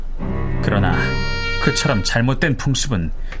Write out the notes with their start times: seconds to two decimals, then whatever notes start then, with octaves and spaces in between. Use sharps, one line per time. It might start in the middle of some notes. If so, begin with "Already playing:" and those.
0.19 C2 F#2
0.92 A#4